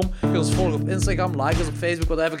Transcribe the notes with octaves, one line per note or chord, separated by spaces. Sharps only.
A2 D3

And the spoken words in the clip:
Je kunt ons volgen op Instagram, like ons op Facebook, whatever.